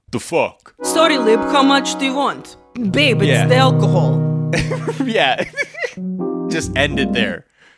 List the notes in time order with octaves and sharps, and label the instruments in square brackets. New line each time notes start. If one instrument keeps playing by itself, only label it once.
[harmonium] F#3 C#4 D#4 B4
[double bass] B2 D#3
[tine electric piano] F#3
F3 C4 D#4 F4 G4
B1 G2
G3 G#3 A#3 C4 F4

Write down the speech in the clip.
The fuck? Sorry, Lib, how much do you want? Babe, it's Yeah. the alcohol. yeah. Just end it there.